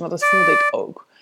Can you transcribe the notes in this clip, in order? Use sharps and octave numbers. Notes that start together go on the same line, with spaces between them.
D5